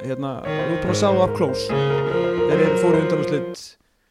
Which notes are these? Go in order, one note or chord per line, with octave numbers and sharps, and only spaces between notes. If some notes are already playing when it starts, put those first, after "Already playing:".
Already playing: C5
D#3 C#5
C5
G#2 C#5
C5
A#4
C5
C#3 G#4
A#4
F3 A#4
C5
A#4
F#3 C5
A#4
A#4
F3 C5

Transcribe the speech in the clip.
Hérna, þú er búin að sjá up close. Þeir eru fóri undan úr slitt